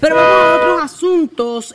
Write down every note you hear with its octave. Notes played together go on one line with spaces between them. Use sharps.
B4 D#5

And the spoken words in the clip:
Pero vamos a otros asuntos.